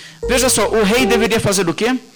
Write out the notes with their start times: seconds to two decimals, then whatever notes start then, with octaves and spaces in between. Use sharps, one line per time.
0.23 G1 A#4
0.98 G#3 G4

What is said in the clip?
Veja só, o rei deveria fazer o quê?